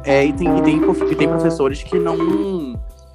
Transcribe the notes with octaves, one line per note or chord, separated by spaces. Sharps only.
C#3 C#4
D#3 C#4
D#4
E4
G4
G4
E3 G4
G#4
G4
E4
D#4